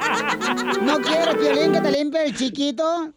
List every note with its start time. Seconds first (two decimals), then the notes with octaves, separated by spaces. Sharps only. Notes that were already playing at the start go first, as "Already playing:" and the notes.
Already playing: D#3 A3 C4
0.38 F#3 B3 F#4
0.68 G4
0.98 D#3 G3 C4 B4
1.28 A4
1.57 E3 G3 B3 G4